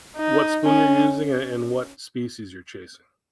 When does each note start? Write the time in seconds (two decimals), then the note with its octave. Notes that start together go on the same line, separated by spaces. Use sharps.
0.17 D#4
0.65 C#4